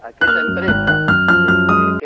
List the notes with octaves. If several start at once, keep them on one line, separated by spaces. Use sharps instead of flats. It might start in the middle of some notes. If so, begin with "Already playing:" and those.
F#6
A#3 F6
F#2
G#1 F#6
D#3 F#6
F#2 F6
F3 F6
F#2 F6
G#3 D#6